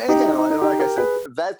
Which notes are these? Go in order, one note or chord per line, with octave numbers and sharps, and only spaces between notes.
D#4 G4
D#4
D#4
D#4
D#4 G4
G4 A#4
G#4 B4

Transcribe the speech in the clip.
again, like, like I said, that